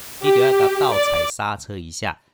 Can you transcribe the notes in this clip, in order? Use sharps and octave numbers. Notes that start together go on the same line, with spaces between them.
G4
D5